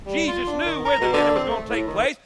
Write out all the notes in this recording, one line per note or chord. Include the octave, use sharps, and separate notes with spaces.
G3
F4
D4
D#3
A#4
B2
D3
C4
A3
A2
D#3